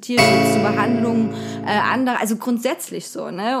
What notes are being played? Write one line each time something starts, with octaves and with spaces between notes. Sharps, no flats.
A1 C#3 E4 G4 C#6